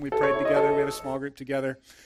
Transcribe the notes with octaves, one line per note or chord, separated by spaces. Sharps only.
A4
C#5
E4
D#5
A4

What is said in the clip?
We prayed together. We had a small group together.